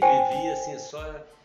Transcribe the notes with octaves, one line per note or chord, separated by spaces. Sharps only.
C5 G5 G#5